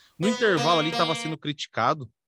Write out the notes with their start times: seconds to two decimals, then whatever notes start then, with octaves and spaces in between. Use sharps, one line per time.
0.23 B3
0.57 A#3
0.92 A#3